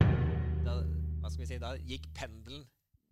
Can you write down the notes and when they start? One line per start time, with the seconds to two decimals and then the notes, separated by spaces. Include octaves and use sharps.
0.01 D#2 B2 F#3